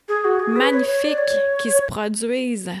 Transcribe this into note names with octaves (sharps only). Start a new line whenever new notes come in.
G#4
F#4
G#4
B4
C#5
C#5
D5
C#5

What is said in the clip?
magnifiques qui se produisent